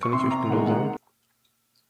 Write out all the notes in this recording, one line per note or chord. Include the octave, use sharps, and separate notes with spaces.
C#6
C3 C6
A#5
D#3 G#3 F#5
F#5